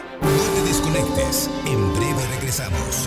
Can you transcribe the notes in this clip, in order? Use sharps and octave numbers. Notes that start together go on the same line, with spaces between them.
D2 D3 F3 G4
G4
D4
D2 D3 F3 C4
C4
D4
D2 D3 F3 G4
F4
D4
F4